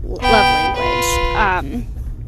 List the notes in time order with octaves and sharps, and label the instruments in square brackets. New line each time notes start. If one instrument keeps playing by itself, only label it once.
[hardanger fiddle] B3 G5
F4 B4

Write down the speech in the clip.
love language. Um,